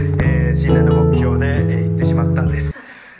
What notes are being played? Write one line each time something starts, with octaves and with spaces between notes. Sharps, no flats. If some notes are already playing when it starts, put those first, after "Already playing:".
Already playing: F#2 D3 G#4
D2 C#3 E3
E2 C#3 E3 A4
A4
E2 B2 G#4
G#2 E3
F#2 C#3 E3
D2 D3